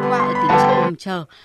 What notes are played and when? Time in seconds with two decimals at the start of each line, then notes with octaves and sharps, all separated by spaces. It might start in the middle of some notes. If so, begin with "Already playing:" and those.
Already playing: D3 G3 B3 C6
0.20 C6
0.35 B5
0.49 D3 G3 B3 A5
0.59 G5
0.69 C5